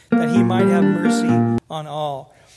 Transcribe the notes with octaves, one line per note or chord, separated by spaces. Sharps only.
A#3
A#2
G3
D4
A#3
A#2